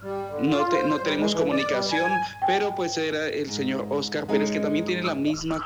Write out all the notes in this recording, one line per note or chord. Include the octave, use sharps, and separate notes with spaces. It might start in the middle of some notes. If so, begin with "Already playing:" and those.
G3
D3
F4
C5
G3
G#3
E3
D5
G3
G#5
G5 G#5
G#2
G#3 C#4 D#4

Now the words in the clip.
no, no tenemos comunicación, pero pues era el señor Oscar Pérez que también tiene la misma